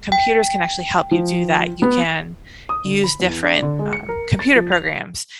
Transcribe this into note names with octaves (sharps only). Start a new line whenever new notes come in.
G5
F3
B3
D#6
D3
B5
E2
D4
D3
G#3
C#7
A#4
A6
F3
F7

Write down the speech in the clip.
computers can actually help you do that. You can use different um, computer programs.